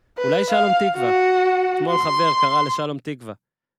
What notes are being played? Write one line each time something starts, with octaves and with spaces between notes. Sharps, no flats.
B4
F5
F#4
C6